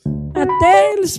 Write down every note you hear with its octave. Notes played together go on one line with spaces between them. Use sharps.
D2
F#4
B5
D5